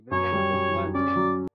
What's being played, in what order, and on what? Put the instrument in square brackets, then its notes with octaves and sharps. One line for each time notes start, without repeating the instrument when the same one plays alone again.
[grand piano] F#2 [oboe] C#5
[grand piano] G3
F#2
F#2
[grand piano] C#4 [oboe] D5
[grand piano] F#3